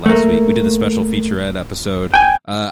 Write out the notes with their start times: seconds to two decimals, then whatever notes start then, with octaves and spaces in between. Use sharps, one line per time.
0.06 A3 A#3
2.14 G5 G#5